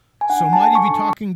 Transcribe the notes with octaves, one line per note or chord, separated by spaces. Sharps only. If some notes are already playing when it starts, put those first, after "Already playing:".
G#5
D4 F#5
G#5
A5
A4
C#6
D4